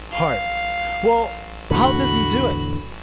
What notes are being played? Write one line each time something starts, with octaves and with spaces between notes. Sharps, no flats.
F5
E2 A2 D3 F#4 B5